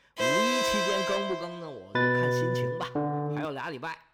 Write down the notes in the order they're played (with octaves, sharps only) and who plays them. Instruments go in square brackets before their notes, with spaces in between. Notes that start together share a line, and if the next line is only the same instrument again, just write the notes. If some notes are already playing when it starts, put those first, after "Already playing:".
[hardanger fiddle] E4 C5
[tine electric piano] B2 B4 A6
D3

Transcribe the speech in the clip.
五一期间更不更呢？我就看心情吧。还有俩礼拜，